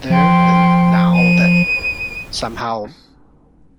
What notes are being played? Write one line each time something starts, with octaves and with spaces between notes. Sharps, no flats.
F3 G5 C6
D#7